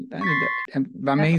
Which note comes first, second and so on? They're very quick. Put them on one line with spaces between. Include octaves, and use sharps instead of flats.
C#6 B6 A6 C6 C7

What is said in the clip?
En, en waarmee ja.